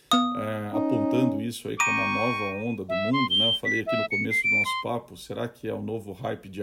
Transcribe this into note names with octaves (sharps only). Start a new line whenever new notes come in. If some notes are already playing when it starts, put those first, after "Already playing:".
B3 F5 D#6
C#4 D#4
G5 A#5 C#6 D6 D#7
E5
C6
G7
B6
E5
C#7
C7
D7
C6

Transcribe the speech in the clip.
é, apontando isso aí como a nova onda do mundo, né? Eu falei aqui no começo do nosso papo, será que é o novo hype de